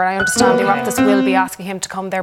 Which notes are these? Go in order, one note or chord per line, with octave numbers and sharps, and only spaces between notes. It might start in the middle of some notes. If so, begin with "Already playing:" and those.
F#6
A#3 B3
C4